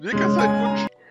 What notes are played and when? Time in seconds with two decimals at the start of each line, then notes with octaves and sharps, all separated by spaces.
0.12 C#3 G#3
0.39 G#5
0.65 A#5